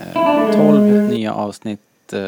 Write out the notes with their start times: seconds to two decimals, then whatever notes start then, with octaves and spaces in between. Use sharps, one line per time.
0.16 E4
0.26 D4
0.37 A3
0.47 G#3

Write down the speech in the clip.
12 nya avsnitt